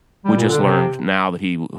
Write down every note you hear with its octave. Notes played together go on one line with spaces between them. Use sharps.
G3
A#2
D3
C3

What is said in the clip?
We just learned now that he